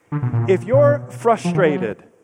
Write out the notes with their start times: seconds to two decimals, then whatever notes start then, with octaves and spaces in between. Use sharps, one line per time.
0.12 D3
0.22 B2
0.33 A#2
0.73 B2
1.45 F3
1.55 D#3
1.65 F#3